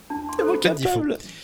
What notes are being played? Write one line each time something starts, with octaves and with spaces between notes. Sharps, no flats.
D4 A5
C6
A4 C5
B5